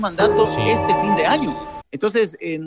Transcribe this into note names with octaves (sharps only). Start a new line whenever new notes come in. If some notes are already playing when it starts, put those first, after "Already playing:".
D#2 F3 G#4 D5 A5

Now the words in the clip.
mandato este fin de año. Entonces,